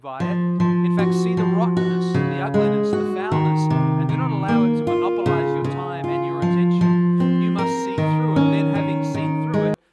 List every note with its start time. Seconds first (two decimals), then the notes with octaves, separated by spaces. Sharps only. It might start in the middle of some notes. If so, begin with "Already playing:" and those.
0.20 F3
0.60 F3
0.99 F#4
1.37 F3
1.77 F#4
2.14 C#3
2.54 G#3
2.93 F#4
3.32 D#3
3.70 C3
4.09 D#3
4.48 A#3
4.87 F4
5.26 C#3
5.64 C#3
6.04 F4
6.42 F3
6.81 F3
7.20 C4
7.58 A#4
7.98 D#3
8.36 C#4
8.75 D#3
9.14 D#3
9.54 G#3